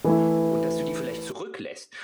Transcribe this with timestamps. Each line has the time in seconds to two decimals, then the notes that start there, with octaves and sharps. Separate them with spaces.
0.05 E3 A3 E4